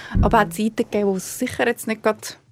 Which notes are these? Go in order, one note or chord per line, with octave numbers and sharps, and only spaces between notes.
E3